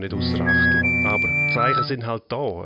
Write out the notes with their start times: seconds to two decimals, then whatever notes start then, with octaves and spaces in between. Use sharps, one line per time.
0.11 F2 B2
0.47 G#6
0.84 D7
1.24 D3
1.58 E6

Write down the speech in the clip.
nicht außer Acht lassen. Aber die Zeichen sind halt da.